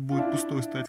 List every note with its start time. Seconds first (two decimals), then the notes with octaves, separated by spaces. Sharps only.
0.12 F4
0.18 D4 E4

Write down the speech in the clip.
будет пустой стоять